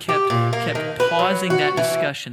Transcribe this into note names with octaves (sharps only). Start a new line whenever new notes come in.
G4
A#2
A#3
D#3
B4
F#3
F#4
E3